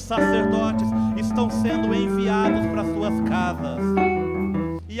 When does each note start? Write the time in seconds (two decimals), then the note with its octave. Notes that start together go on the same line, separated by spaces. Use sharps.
0.17 G3 D4
0.36 A2
0.54 A2
0.73 A2
0.92 A2
1.12 A2
1.31 A2
1.49 A2
1.69 A2 E4
1.87 G3
2.07 G3
2.25 G3
2.44 A2 E4
2.64 E3
2.82 E3
3.02 A2
3.21 E2
3.39 E2
3.58 E2
3.77 G3
3.97 G2 F#4
4.16 E3
4.34 G2
4.54 E3